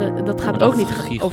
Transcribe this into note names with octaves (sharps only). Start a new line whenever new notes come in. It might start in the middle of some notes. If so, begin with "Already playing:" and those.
Already playing: A#2 F3 D#4
C4
C3 D#3 A#3
A#3
A3
A#3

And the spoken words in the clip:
eh, Dat gaat ook niet gegiegeld.